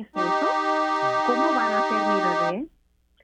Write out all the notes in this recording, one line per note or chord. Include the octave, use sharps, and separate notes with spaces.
D#4 G4